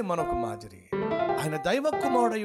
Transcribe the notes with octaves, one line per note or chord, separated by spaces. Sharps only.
F4
G3
A3
E4
F4
G4
G4
F4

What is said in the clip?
మనకు మాదిరి. ఆయన దైవ కుమారుడై